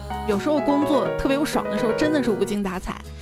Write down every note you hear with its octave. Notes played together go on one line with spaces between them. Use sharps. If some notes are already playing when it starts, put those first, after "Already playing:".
G#3 F#5 A#5
B2
G#3 E5 G#5
G#5 B5
B2 C#5 E5
B4 D#5
D#3 A#4 C#5
A#3
G#3 B4
B4 D#5
D#3 B4 D#5
A#4 C#5
B2 B4
A#3